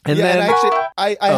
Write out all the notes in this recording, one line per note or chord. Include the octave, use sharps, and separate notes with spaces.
A#4 F#5 G#5 B5 C#6
E4 G5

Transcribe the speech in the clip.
and yeah, then and actually, I, I Oh.